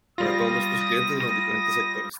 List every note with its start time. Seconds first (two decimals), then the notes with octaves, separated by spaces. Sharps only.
0.18 G3 F4 D#6 A#6